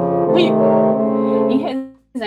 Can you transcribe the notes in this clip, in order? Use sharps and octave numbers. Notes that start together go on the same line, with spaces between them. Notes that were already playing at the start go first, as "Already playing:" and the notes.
Already playing: F2 C#3 F3
C3 D#3 A3 C4 A4 C5
A#4 C#5
C#3 A3 C4
A4 C5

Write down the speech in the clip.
rica. em Resende